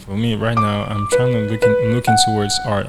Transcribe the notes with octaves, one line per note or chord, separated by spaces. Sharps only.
D6
B4
B4
F#5